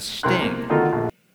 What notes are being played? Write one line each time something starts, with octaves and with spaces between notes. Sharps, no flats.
C2 A#4 C6 F#6
A#3
D3 D#3 A3 F4 F#4 A4
A#1